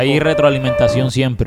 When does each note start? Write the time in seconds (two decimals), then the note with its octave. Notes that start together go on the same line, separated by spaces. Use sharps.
0.25 D5
0.50 E7
0.67 D5
0.88 A#1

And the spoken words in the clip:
Hay retroalimentación siempre.